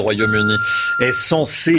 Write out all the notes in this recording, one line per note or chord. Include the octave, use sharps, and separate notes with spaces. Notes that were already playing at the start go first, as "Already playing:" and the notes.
F6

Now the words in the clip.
Royaume-Uni est censé